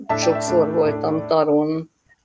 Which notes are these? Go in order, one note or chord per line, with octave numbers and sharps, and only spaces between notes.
A2 A3 D4 E5 A5
D5 G5
E5
A2 A3 D4 E5
A2 A3 D4
D5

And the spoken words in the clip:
sokszor voltam taron,